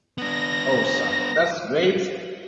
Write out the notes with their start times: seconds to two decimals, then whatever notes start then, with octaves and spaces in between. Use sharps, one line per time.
0.18 B3 D4 A#6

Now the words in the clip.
Awesome. That's great.